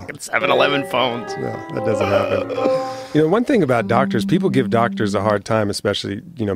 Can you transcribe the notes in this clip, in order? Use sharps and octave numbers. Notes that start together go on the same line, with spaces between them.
F#3
G4
D#4
G#4
G4
E4
C4
C#4
F#4
A#2
C4
G3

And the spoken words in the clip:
fucking 7-Eleven phones. No, that doesn't happen. you know, one thing about doctors, people give doctors a hard time, especially you know